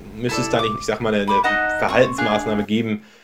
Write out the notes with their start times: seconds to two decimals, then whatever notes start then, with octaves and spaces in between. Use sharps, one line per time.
0.29 E4 A4 D5
0.59 D6
1.28 B5 D6
1.44 D#4 D#5 F#5 A5
1.89 C4 C#6
2.18 D4 G#4 F5 G#5